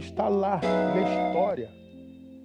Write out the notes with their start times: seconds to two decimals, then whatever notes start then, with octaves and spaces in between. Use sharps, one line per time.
0.17 F#4
0.62 F#3 B3 D#4 G#4 B4 E5 F5